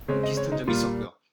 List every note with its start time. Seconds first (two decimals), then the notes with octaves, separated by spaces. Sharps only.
0.08 C#3 G#3 C4 C#5
0.23 D#5
0.37 C#5
0.52 D#4
0.67 A#2 G3 A#3 F4